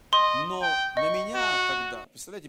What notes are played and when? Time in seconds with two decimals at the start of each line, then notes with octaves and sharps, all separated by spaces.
0.13 D#5 C6
0.62 G5
0.97 D#5 C#6
1.34 F#4